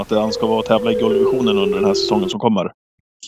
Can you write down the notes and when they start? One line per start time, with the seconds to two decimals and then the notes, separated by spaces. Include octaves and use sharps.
0.12 C5
0.23 C5
0.29 A#4
0.35 B4
0.78 B4
0.95 A4
1.03 G#4
1.11 G4
1.27 F#4
1.43 G4
1.60 G#4
1.77 G4
1.93 F4
2.09 F#4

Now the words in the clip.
Att han ska vara och tävla i gulddivisionen under den här säsongen som kommer?